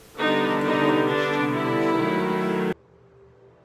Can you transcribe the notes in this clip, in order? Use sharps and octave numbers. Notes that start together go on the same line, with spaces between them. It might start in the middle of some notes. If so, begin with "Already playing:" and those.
D3 G3 B3 D4 D#4
D#4
D4
E4
D#3 F#3 A3